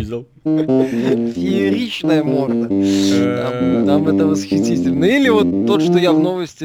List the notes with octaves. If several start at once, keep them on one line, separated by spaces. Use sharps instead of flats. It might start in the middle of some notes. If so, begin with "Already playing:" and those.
D#3
C3
A#2
C3
A#2
F2
A#2
G2
D#3
C3
A#2
G2
F2
A#2
G2
G2
G2
A#2
F2
F2
F2
G2
F2
G2
A#2
D#3
F3
D#3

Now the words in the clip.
видел. Фееричная морда. Там, э, там это восхитительно. Или вот тот, что я в новости